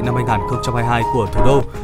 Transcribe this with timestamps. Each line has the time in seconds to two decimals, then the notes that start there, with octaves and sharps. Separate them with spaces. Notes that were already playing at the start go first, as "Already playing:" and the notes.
Already playing: F#2 F3 G#3
0.11 B5
0.28 A#5
0.41 B5
0.52 D#6
0.65 B5
0.82 A#5
1.00 A#5
1.35 F2 C#3 G#3